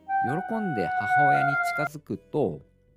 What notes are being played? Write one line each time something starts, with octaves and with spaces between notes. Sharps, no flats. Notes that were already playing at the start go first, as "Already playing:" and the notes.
G5
F#5
F#5
F5
F5